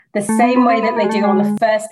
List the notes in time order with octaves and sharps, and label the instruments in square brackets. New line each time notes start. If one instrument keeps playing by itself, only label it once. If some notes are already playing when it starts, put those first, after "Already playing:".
[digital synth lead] A3
B3
B3
C4
B3
A#3
G#3
A3
G#3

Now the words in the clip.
the same way that they do on the first